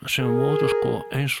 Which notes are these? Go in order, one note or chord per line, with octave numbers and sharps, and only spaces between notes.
G#4 A#4